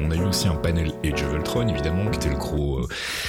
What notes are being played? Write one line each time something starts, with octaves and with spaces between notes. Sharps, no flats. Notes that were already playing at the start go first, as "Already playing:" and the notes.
Already playing: F#3 A3
B2 F#3 A3
B2 F#3 A3 F#4
E4
F#4
B2 F#3 A3